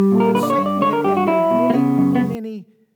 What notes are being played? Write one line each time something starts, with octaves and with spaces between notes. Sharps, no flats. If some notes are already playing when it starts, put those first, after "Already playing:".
Already playing: G3
A#2
A#4
D3 B4
D5
C#5
G2
D5
D3 C#5
A#4
G2 G4
F#4
F#3 E4
B2
A#3
C#3 B3
F#2
B3